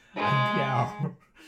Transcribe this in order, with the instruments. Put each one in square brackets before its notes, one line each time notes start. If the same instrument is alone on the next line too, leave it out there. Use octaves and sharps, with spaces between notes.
[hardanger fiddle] G#3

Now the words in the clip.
MPL，